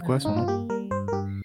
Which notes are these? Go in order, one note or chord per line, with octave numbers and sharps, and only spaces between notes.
G2 D#4
F4
A#3 G4
G3 A#4
G2 C5
A#4
G2 G4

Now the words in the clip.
quoi son nom?